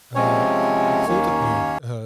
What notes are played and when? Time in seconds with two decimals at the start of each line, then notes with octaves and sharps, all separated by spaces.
0.15 C3 F3 G#3 C4 C#4 C#5
1.06 D#2 D#3 A#3 C#4